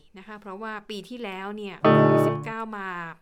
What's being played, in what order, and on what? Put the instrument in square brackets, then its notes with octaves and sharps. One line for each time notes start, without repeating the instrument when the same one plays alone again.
[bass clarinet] A#2 [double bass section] D3 [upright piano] A3 [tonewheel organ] D#4 G4 D#5